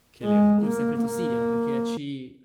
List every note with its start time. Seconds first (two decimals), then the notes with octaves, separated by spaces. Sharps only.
0.23 G#3
0.62 A#3
1.00 A#3